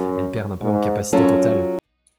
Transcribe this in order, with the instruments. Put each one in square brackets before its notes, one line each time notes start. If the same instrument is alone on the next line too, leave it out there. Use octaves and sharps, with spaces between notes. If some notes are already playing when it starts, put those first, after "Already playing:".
Already playing: [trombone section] F#2
G#2
[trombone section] F#2 [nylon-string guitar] F#3 C#4 F4 A4